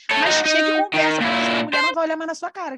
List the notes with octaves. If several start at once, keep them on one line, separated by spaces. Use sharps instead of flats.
A4 C#5
D#4 F#4
D#4
D#3
A#2 E4
C5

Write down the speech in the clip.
Mas chega e conversa, porque senão a mulher não vai olhar mais na sua cara,